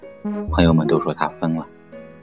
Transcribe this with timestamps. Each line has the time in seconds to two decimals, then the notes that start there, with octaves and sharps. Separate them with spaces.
0.25 G#3
0.48 D#2
0.59 D#2
0.73 E3
0.85 F4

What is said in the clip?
朋友们都说他疯了。